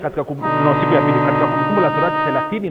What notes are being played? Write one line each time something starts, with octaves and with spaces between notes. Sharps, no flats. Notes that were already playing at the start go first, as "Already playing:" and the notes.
B2 D3 D#4